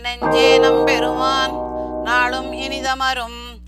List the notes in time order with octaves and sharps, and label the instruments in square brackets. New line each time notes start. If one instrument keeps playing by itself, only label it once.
[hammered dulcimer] B2 D#3 G4 C5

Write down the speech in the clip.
நெஞ்சே நம்பெருமான் நாளும் இனிதமரும்.